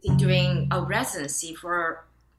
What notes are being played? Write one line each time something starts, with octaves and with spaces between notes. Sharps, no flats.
D#2 C#3 F#3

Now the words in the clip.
doing a residency for